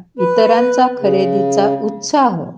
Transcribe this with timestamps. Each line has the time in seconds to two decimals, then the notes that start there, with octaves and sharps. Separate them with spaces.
0.19 B4
1.00 C#3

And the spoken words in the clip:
इतरांचा खरेदीचा उत्साह